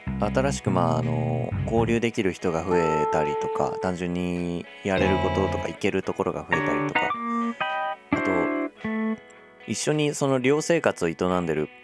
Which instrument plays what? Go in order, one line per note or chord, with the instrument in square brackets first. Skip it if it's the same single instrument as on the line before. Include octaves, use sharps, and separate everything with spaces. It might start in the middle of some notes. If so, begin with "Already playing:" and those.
[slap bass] C2
B2 A3 B3
F#1 C2 G2
D1 A#1 A3
[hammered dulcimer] A4
[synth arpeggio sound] F2 [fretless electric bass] D3 F#3 A#3 [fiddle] C#4 E4 [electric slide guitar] C5 G#5
[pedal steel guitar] D3 D4 G4 C#5 A#5
D#4 B4 F#5 A#5
A#3 D6
D#5 G5 B5
D4 E4 F#4 C5
A3